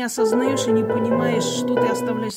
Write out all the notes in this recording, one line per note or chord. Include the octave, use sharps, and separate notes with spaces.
A4
B4
A2 C5
A2 A4
A2 B4
E3 C5
B2 B4
B2
B2 B4
B2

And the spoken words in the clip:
осознаешь и не понимаешь, что ты оставляешь